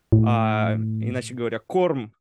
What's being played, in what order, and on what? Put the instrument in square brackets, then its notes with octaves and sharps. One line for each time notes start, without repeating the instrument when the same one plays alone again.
[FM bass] A2